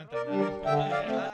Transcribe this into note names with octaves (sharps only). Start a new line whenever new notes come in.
A#4 D5
G3 D4
A#4 D5
D3 E5 G5
D5 F5
A3 C4